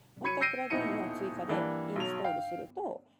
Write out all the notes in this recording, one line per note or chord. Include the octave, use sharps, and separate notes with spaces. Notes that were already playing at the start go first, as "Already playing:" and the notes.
F#3 B5 G#6 C#7 D#7
E6 G6 A#6 C7 D7 D#7
D#1 B2 D#4 E4 C#7 D#7
E3 G3 A#3 D4
B1 F#3 F7
F5 G5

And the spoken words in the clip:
もう一回プラグインを追加でインストールすると、